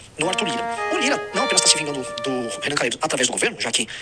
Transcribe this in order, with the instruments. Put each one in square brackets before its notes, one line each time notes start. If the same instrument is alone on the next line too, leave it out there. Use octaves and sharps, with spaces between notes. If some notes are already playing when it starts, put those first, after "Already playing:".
[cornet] A#3 [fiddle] D5
[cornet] G#4 [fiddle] D#5
[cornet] A#4 [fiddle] D5
[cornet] D5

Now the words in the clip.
no Arthur Lira. O Lira não apenas está se vingando do Renan Calheiros através do governo, já que